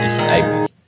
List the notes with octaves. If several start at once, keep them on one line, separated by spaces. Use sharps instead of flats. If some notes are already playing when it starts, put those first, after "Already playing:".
Already playing: A#2 G#3
D#3 D#4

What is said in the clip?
ich eigentlich?